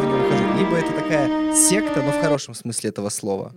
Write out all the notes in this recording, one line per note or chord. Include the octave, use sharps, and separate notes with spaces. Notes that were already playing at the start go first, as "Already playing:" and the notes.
Already playing: G3 A#3 D#4 G4
F4
E4
D#4
D4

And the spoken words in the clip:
в него хожу. Либо это такая секта, но в хорошем смысле этого слова.